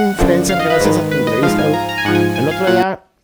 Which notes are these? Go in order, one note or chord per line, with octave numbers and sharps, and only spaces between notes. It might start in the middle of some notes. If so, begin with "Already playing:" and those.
Already playing: F#5
F#2 D3 F3
F5
D#5
B4
G#2 D#3
B4
D#5
G#2 F3 F5
G#5
A#5
A#5
G#5
G#2 F3 F#5
G#5
G#5
F5
A#2 F#5